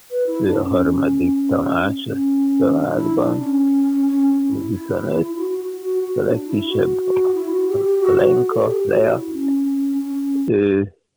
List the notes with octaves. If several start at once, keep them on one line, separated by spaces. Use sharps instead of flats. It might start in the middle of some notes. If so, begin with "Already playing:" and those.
B4
E4
D4
C#4
C#4
D4
E4
D4
C#4
C#4
C#4
E4
E4
F#4
F#4
F#4
F#4
D4
E4
F#4
F#4
E4
F#4
G4
G4
F#4
F#4
A4
G4
F#4
E4
C#4
C#4
C#4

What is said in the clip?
ő a harmadik Tamás a családban, ő 25, a legkisebb a, a, Lenka, Lea, ő